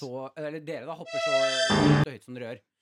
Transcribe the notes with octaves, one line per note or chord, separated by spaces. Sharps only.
E5
G6 A6
G#1 D#2 D3 G#3